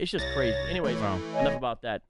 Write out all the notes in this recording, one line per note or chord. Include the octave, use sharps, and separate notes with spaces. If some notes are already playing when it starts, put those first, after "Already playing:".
C2 C#5 A6 A#6
E3 A3
C#5 D#5 G#5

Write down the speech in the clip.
It's just crazy. Anyways, Wow. enough about that.